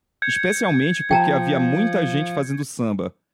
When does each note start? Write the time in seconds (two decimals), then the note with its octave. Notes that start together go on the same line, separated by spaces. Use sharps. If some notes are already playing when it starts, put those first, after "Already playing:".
0.22 G6 G#6 C#7
1.11 F3 G5 A5 A#5